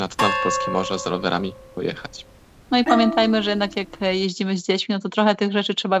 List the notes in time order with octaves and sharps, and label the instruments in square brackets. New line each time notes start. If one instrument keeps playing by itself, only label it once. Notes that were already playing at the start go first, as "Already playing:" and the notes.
[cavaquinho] C5 C#5 A5
[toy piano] D4 E4 E5 F5 D6 E6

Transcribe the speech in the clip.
nawet, nawet Polskie Morze z rowerami pojechać. No i pamiętajmy, że jednak jak jeździmy z dziećmi, no to trochę tych rzeczy trzeba